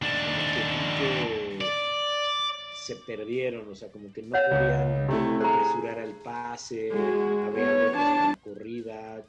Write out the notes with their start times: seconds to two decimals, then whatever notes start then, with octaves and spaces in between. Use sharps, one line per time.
0.02 D#2 D4
1.61 D5
4.34 C#5 E5 F#5
4.51 C#2 C#5
5.09 C3 A3 E4 G4
5.41 G#4 C5 A#5
6.92 G#3 F#4
7.53 B3 C#5
7.96 D4 A5